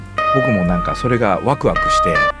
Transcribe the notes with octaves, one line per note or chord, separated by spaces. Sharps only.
D#5
D#5
D5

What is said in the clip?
僕もなんかそれがワクワクして。